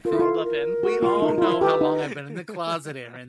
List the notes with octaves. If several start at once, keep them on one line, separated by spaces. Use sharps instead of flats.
F4 A#4
E4 A4
F4
A#4
F#4
F4
D#4
F4
E4
G4 A4 B4
D#4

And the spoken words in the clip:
curled up in. we all know how long I've been in the closet, Aaron.